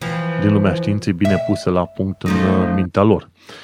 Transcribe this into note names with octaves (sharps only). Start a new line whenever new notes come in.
E3 F3
E5
F3 A3 D#4